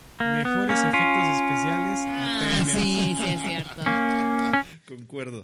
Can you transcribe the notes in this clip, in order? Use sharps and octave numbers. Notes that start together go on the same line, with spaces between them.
A#3
B3
A#3 C#4
C#4 F4
A#3 C#4
C#4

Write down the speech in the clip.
mejores efectos especiales a Ah, sí, sí es cierto. Concuerdo.